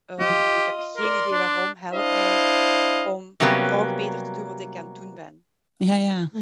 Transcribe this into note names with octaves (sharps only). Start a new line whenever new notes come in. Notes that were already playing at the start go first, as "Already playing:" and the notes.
F4 G4 D#5
A#4 D5 C6
D4
D4 E4 C5 D#5 F5
C3 F#3 G3 A#3 B3 C#4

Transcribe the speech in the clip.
Ehm, Mhm. Ik heb geen idee waarom. Help mij om nog beter te doen wat ik aan het doen ben. Ja, ja.